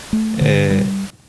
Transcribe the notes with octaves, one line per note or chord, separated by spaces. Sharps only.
A3
D3
G3